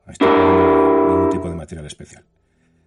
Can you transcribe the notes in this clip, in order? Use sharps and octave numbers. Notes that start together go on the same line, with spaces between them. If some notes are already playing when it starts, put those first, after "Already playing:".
D4 E4 G4 A#4